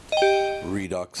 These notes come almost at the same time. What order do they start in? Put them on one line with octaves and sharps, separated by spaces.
D#5 G5 G4